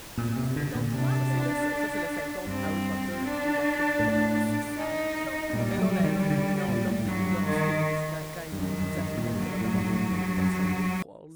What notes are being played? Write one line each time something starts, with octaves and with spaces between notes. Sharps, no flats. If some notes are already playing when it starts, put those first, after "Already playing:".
A#2
C3
D3
A#2
C3 D4
G2 C4
D4
A2
D#4
A#2 G3
F#3
F#3
D#3
D3
A#2
A2
G2 F#3
D#3
G2
F#2 D#3
F#2
G2
A#2
G2 F#3
A2
G2
A2
G2
F#2
G2